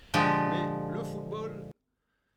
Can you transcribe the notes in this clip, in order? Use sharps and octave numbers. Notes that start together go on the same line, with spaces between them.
A#2 D3 F3 G#3 G4